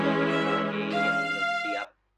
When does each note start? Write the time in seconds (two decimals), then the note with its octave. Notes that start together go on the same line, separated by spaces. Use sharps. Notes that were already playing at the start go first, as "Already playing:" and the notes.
Already playing: E3 G#3 C#4
0.29 E5
0.92 F5